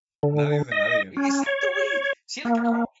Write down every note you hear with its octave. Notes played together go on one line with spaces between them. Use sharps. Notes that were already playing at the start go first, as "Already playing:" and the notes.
D3
D#5
C#4
C#5
A#3